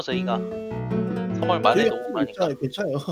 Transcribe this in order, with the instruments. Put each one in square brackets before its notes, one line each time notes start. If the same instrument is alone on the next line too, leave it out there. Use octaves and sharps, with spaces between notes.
[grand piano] F#3
A3
A3
B1
[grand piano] F#3 [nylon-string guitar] A3
[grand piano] F#3 [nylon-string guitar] B3
[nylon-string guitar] A#3
[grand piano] A2
[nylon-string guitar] B3
[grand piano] A3 [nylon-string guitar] A#3
[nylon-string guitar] B3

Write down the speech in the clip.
저희가 3월 말에 녹음하니까 괜찮아요.